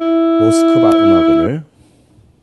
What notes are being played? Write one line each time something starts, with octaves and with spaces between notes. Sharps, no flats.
E4